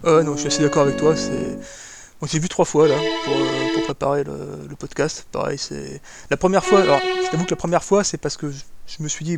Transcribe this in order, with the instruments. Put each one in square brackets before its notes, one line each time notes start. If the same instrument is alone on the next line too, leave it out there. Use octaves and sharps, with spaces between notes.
[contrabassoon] D3
[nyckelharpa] C#5
[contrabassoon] G1
[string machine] E4 A4 B5
[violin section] F#4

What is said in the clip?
Euh, non, je suis assez d'accord avec toi. C'est, j'ai vu trois fois là pour, euh, pour préparer le, podcast. Pareil, c'est la première fois. Alors, je t'avoue que la première fois, c'est parce que je, je me suis dit